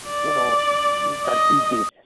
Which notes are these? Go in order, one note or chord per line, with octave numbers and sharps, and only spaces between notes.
D5
D#5